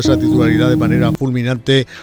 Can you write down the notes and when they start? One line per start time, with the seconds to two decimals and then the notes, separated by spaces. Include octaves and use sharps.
0.04 F2 D#4
0.31 D#3 G3
0.57 F2
0.84 D#3 G3